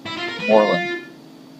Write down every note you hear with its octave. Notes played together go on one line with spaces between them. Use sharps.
E4
F4
A#4
B4
F4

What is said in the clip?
Moreland,